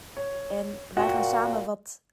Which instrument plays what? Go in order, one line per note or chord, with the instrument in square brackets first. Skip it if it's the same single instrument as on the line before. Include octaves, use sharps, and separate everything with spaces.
[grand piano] C#5
[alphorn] A#2 [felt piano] F#4 [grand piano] F#5 G5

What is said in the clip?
En wij gaan samen wat